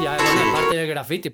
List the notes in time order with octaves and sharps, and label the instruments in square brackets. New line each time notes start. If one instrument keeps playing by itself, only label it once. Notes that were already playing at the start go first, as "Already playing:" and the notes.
Already playing: [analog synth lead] F#4
[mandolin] C4 E4 A4 C#5
A#4 C#5